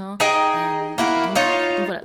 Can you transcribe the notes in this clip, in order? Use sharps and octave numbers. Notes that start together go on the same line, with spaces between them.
D#4 G#4 D#5 G5
A#3 E4 F#4
D#4 F4 C#5